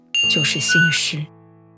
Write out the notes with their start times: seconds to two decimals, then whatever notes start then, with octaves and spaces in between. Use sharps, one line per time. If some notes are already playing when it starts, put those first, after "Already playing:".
0.15 F7
0.69 F#6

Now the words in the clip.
就是幸事，